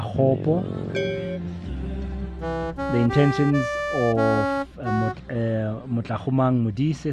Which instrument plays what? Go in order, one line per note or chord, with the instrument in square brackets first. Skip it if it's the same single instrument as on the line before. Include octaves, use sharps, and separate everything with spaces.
[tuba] F#1 [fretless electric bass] A2 D#3 A#3
[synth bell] G4 C#5
[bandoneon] E3
C#4
G4
D5
C#4
F#4